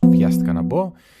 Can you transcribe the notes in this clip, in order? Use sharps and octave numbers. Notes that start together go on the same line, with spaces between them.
F3 B3